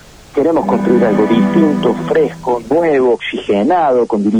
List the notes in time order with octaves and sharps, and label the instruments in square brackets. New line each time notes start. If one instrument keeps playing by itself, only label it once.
[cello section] E3 G3 B3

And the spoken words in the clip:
queremos construir algo distinto, fresco, nuevo, oxigenado, con